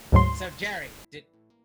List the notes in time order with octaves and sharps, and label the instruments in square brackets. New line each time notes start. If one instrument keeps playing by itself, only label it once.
[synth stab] D2 G#2 F#3 C6